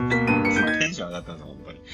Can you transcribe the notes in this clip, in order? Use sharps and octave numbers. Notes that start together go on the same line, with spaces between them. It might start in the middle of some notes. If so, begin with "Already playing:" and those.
Already playing: B2
A#3 B6
G2 D#7
A#3 C#7
G6
D#4
G#6